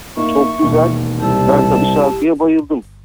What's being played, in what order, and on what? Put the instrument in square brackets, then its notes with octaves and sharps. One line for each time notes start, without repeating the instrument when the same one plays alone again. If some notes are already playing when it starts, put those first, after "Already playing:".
[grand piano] A2 A#3 D#4 [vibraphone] E5 [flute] C#6
[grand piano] E1 D#2
[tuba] C2 [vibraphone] E4 G4 [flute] A5